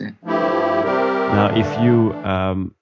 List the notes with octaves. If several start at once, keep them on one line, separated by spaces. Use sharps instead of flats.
G2 F3 A3 E4 G4
C3 G3 C4 G4 A#4
G2 D3 A3 D4
E3 A3 D4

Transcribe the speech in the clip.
it. Now, if you um,